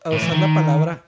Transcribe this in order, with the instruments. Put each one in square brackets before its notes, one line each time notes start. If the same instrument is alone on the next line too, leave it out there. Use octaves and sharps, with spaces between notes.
[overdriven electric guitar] A2
E3
D#3